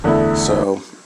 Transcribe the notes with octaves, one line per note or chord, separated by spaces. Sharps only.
E2 D3 A3 E4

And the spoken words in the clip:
So